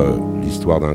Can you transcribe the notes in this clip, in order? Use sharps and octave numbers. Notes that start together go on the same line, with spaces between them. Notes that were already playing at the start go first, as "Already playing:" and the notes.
Already playing: G2 E3 G#3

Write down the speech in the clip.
euh, l'histoire d'un